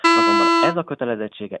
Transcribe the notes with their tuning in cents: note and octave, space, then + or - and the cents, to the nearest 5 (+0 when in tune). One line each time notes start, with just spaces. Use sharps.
E4 +30